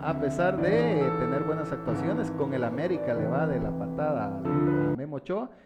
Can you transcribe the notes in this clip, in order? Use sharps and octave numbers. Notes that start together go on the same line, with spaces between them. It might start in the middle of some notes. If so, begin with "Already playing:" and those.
Already playing: D2 C3 F3
E5
E5
A1 G#2 E3 D5
G#4
A4
G#1 G#2 E3
B4
C5
D5
F1 E2 C3 E3 B4
D2 D3 F3 A4
B4